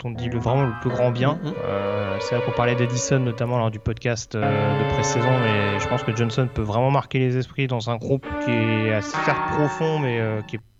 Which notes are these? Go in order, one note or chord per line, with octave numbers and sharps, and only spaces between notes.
E2 B3
B2
F5 G#5 B5 C6 D6 D#6
E6 G6
G#3 A#3 F#4 B4 C5 D#5
C#4 A#4 B4 C#5 D5
C#3 C4 D4 A4 F5
D4
D#3 F#3 D#4 A5